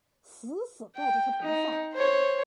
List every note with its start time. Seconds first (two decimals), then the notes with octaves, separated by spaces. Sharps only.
0.97 G5
1.42 D#4
1.94 C5 C#5